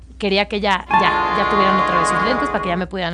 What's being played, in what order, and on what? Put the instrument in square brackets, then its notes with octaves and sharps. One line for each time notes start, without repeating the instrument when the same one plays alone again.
[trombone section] E2 D3 G#3 [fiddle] F4 [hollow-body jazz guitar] G#5 A5 [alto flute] C#6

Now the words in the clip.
quería que ya, ya, ya tuvieran otra vez sus lentes para que ya me pudieran